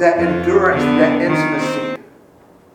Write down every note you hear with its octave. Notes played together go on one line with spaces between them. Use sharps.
F2 F4
D3 B3
D#3
C4